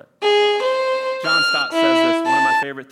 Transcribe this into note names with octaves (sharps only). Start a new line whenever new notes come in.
G#4
C5
F6
E4
A5